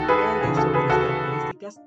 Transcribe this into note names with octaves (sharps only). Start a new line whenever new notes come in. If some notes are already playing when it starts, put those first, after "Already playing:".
Already playing: D#2 D#3 F#4 A4
G#4 B4
D#2 C#3 E3 G#4
F#4 A4
G#4 B4
F#4 A4